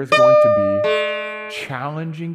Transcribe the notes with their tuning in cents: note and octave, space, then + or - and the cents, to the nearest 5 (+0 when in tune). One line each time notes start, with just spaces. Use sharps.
D5 +45
A3 -45